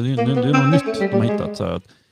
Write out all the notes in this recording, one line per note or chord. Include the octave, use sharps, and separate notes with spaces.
A#3
B3
C4
C#4
A3
G3
G3
G#3